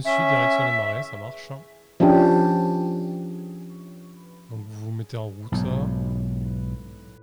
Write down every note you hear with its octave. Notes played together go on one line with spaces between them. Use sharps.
C#4 E5
F3 C#4 D4 G4
B1 G#2